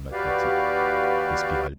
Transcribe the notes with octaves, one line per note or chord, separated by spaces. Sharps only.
D#2 F#4 G4 B4 D5 F5